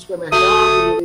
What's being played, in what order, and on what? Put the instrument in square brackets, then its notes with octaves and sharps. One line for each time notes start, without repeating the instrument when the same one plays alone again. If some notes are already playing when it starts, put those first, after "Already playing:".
[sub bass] F#1 [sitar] A3 [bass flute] F#4 [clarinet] D#6